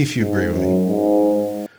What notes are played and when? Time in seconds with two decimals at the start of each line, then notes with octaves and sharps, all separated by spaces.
0.20 G#2
0.53 F#2
0.87 G#2